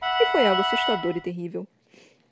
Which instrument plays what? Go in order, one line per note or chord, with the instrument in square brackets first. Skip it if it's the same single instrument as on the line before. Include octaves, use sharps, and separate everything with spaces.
[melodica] E5 F#5 B5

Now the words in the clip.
e foi algo assustador e terrível.